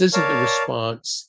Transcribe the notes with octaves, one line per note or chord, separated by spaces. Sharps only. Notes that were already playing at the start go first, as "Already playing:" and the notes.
A#4 C#5 D5 F5 A5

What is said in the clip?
isn't the response,